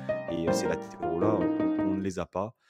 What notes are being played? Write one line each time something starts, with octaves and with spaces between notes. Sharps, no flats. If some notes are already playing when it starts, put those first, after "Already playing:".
Already playing: C3 G3
D#5
D5
A2 G3 A#3 C5
A#4
F4
A2 F3 A#3 D#4
D#4
D#4
D#4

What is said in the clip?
Et euh, ces latéraux-là, on, ne les a pas.